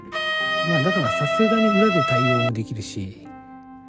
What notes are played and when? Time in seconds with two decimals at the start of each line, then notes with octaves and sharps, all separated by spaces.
0.13 D#5
1.05 E5